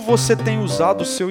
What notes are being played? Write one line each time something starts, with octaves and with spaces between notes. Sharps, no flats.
C3
C3
G2
C4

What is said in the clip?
você tem usado o seu